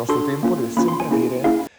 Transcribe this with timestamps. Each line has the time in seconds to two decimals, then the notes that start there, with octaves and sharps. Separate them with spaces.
0.09 D4 F#4 A4 C6
0.43 A#3 C#4 F4
0.77 A#3 C#4 F4 B5
0.88 C6
1.00 G#5
1.11 A#3 C#4 E4 G#4
1.44 A#3 C#4 E4 G#4 F5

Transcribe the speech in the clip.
nostro tempo deve sempre avere